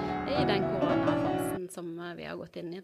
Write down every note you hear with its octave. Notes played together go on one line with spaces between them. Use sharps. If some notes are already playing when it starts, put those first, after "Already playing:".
Already playing: E1 D2 D3 F#3 G#4
F#4
F#1 E2 C#3 E3 F#4
E4
D4
B1 A2 E3 C#4
D4
F#4